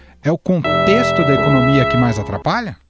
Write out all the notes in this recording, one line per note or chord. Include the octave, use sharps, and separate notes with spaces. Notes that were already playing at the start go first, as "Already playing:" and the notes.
F1 E5
C#2